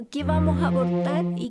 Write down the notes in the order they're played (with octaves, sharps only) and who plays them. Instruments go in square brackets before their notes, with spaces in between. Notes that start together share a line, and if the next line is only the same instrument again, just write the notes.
[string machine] F2
F3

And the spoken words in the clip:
¿Qué vamos a aportar? ¿Y